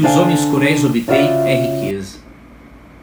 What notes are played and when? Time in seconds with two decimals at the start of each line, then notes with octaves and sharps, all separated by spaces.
0.03 D3 D4 C5 F5 G#5
1.08 C#3 F4 F#4 D5 E5 F5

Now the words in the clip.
os homens cruéis obtêm é riqueza.